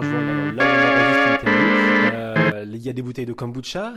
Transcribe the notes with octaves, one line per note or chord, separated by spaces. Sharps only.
D3
C#4 G#4 C#5 D5 F5
G#3 A#3 D4 A4 C5 B5
D#3 E3 A3 G#4 C5